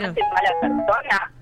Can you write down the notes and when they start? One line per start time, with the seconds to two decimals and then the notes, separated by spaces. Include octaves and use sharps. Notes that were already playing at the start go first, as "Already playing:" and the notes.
0.21 G#5
0.50 B4
0.62 A#3 D4
0.78 E5